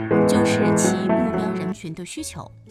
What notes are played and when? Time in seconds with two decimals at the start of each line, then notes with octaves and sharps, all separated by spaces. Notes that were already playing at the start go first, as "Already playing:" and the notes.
Already playing: A2
0.11 E3 G#3 B3
0.35 A2
0.60 E3 G#3 B3
0.84 F#3
1.09 A3 E4
1.34 F#3